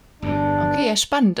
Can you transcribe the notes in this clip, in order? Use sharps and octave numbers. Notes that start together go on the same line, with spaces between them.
G1 E2 G2 D4